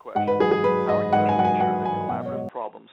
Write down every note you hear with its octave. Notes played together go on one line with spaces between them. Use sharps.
G#2 F#5
B4
F#3 G#4
G#4
F#3 B4
G#2 D#5
G#2 F#5
G#5
F#3 F#5
G#5
F#3 F#5
G#2 G#5
B2 F#5
C#5
G#3